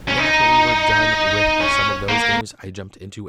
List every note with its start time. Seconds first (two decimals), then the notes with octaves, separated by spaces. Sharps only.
0.08 C#4
0.18 D#4
1.60 C#4
2.09 A#3